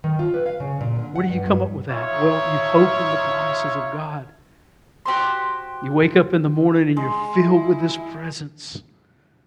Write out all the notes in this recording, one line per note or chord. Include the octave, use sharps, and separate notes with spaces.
D#3
F4
B4
F5
C#3
A#2
D3
F#5
G2
G2
D#4 F4 C#5 E5
F#4 G4 C5 C6
G#3
E4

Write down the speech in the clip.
Where do you come up with that? Well, you hope in the promises of God. You wake up in the morning and you're filled with His presence.